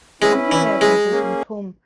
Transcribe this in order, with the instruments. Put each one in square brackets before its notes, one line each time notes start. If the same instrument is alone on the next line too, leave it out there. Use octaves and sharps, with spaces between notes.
[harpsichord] G#3 [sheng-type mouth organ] C#4 E4 B4
[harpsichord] E3
G#3
[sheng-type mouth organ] A#3 C#4 G#4